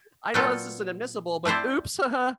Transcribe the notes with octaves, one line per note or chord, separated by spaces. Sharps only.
A#2 F#3 B3 C4 F4 A4
A3 C4 E4 C5 D5